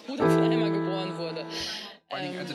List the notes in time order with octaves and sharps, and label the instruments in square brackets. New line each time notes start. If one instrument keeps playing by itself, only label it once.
[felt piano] E3 E4 G4 A4